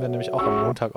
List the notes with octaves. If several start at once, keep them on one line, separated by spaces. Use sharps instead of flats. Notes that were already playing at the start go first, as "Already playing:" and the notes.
Already playing: F#3 A3 D4
F#3 C#4 E4 G#4 C#6 E6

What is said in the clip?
wir nämlich auch am Montag